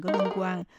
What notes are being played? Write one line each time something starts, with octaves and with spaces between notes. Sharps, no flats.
D#4
A#4
D5
A#4
G#4